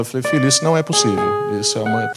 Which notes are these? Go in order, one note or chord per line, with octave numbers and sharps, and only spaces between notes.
D5
G#4
G#4
F#5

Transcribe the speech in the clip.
Eu falei: filho, isso não é possível. Isso é uma.